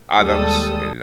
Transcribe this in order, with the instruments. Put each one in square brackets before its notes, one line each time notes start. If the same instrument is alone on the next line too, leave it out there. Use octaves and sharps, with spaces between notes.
[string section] D#2 G3 G#3 A4 D#6